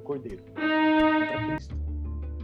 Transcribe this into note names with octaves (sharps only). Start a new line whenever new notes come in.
D#4